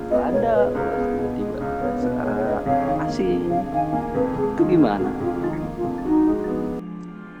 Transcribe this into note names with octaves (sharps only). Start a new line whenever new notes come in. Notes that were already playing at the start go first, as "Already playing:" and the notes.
Already playing: C#2
B3 B4 D#5
B2 A#4 C#5
G#3 B4
C#2 A#4
A#4
B3 G#4
B2
G#3
C#2
B3 A#4 C#5
B2 B4 D#5
G#3 A#4 C#5
C#5
C#2 B4 D#5
F2 C#5 F5
D#3
A#3
F2
F2 C#5 F5
D#3 F5 G#5
A#3 F5 G#5
F2 B4
F2 G#4
D#3 F4
A#3 G#4
F2 F#4
F2 F4
D#3 F4
D#4
A#3
F4
F2
D#4 F#4
G#3
B3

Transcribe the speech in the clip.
Belanda loh mas tiba-tiba bahasa asing. Itu gimana?